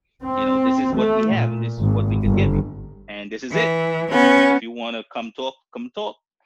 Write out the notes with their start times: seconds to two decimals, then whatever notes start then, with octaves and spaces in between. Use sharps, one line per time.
0.23 C4
0.96 A3
1.35 A#2
1.78 G#1
2.24 G1
3.52 E3
4.11 B3 C#4